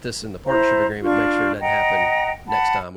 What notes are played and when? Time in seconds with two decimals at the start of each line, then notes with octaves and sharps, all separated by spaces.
0.46 E4 C5 A#5
1.02 D4 F4 C#6
1.60 D#5 F#5 G5 A#5
2.47 F#5 A5 B5